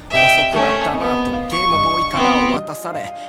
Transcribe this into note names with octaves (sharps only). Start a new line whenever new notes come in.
E5 G5
A3 C#4
B3
C#6
B3 C4